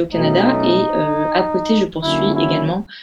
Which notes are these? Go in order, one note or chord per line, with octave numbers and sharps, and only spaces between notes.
B2 F#3 A3 C#4 D#4
D3 F#3 A#3 C#4 E4
E4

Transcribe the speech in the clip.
au Canada. Et euh, à côté, je poursuis également